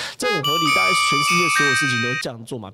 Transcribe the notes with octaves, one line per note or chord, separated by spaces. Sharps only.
G#4
D6 F#7
D#6 C#7 D7
C#7 D#7 E7
G6 A#6